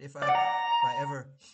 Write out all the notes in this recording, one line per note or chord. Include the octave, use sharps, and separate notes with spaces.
D5
F#5
A#5